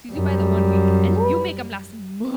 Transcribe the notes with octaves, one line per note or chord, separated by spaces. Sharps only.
F#2 G3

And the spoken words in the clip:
because you buy the one week and you make them last months.